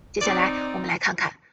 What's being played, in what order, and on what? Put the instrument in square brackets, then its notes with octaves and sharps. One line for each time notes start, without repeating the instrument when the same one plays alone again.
[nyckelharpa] C4 D#4 [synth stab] D5